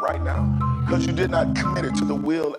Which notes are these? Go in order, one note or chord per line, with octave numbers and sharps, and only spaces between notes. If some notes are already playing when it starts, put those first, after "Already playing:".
Already playing: D6
E2
C3 G#3
B2 C6 E6
A3 C4 E4
D2
D3 G#3 C4
D3 C6 E6
G#3 D4